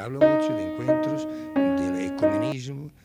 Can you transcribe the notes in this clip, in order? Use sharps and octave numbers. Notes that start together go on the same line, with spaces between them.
D#4
D#4
C#4
D#4